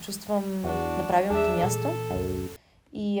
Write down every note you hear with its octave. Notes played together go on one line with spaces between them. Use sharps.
E2 D4 F#4
E2 D4 G#4 E5
A#2 E3 A4
E1 C#2 F#2